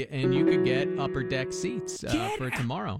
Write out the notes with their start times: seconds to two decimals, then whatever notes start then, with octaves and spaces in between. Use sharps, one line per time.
0.23 F#3
0.35 E3
0.47 F#3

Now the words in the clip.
and you could get upper deck seats uh, for tomorrow.